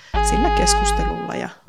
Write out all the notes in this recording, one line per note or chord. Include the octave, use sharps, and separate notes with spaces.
G#1 G#4